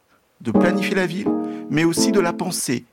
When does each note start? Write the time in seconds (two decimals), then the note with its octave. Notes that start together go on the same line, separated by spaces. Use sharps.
0.54 G3 A#3 D#4 G#4 C#5
1.26 A#3 D#4 G#4
1.97 A3 C4 E4 A4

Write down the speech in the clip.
de planifier la ville, mais aussi de la penser.